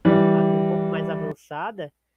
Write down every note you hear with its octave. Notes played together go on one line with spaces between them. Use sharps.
E3 G3